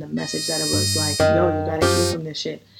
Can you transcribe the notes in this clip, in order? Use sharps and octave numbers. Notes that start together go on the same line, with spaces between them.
D#5
G2
F#2 D#3
F#2 F3 D#4 G4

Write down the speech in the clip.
the message that it was like, yo, you got to heal from this shit.